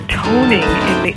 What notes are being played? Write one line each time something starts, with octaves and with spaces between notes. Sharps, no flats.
F#3 C4 C#4 D#4 A4
A5
A3 D#4 B4 D#5 A5
C4 D#4 E4 G4 G5